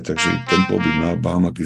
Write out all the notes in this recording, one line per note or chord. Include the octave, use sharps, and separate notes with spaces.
A#3
C4
A#3